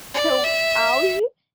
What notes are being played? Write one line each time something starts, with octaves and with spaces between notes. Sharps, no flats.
D5
E5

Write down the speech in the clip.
seu auge,